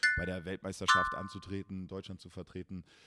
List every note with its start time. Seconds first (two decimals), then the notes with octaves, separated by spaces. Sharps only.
0.03 F#6 A6 C7
0.88 C6 D6 E6 F#6 A6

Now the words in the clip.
bei der Weltmeisterschaft anzutreten, Deutschland zu vertreten.